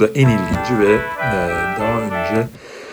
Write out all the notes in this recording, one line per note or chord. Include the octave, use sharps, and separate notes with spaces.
A3 E4 A4 E5
G3 D4 A4 G5
A3 E4 B4
D4 B4 E5 G5
D4 G4 E5 G5
G3 D4 A4 D5
D4 A4 E5 G5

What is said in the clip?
da en ilginci ve daha önce